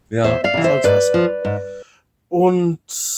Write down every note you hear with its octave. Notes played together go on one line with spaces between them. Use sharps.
E2 C5 E5
D5 F5
C3 E3
C5 E5
G#2 B4 D5
F3
G#2